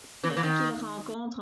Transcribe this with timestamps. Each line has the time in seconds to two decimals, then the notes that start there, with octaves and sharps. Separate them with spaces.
0.23 E3
0.30 C#3
0.37 E3
0.43 D#3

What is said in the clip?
c'est là qu'il rencontre